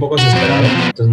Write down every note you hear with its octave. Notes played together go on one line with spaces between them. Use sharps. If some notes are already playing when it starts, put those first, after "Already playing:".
F#4
F2 C4
C#3
B2 C4
F3 B3